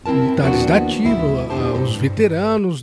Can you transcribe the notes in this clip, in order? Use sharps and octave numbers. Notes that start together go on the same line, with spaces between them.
C4 E4 A#4 A5
D#2 F3 A#3 B3 D4 F#4
D2 G#2 E4
F2 C3 D4 G4 C5 A5
G2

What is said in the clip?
militares da ativa, os veteranos,